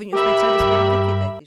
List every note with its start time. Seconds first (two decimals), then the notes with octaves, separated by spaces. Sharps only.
0.13 G4 A#4 E5 B5
0.60 G2